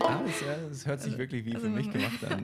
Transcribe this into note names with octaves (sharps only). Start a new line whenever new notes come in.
F3 E4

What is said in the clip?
Ah, das, das hört sich also, wirklich wie also für mich gemacht an.